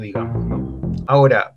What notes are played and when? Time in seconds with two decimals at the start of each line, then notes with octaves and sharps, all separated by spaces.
0.15 A#2
0.35 A#1
0.51 C2
0.83 F1